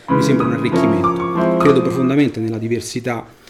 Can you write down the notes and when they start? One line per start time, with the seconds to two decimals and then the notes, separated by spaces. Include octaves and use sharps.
0.08 C#3 E3 G#3 B5
0.40 D#6
0.72 F3 A#3 C#4 E4
1.04 D6
1.20 C#6
1.35 F3 G#3 C4 E4
1.60 D#6
1.66 D6